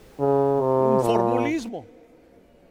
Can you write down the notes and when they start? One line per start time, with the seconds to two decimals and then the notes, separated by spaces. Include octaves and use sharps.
0.20 C#3
0.61 C3
1.02 A#2